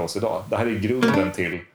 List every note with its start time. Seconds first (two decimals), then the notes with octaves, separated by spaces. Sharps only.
1.03 A#3
1.08 C#3
1.14 D4